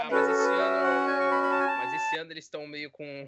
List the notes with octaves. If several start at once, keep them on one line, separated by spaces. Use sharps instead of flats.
C#4 F#4 A4 B4
A4
A4
B4
E5
F#5
G#5
C#6
B5
B5
A5
G#5
A5